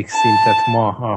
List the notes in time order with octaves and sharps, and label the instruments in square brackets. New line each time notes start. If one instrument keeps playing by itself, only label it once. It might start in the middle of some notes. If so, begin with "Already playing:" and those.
[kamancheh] A5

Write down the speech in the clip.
szintet ma a